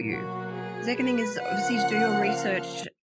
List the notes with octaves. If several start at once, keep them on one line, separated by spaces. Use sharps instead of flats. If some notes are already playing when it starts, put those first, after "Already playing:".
Already playing: B2 F#3 A#3
F#4
G#4
B4
C#3 F3 A#3 F#5
F5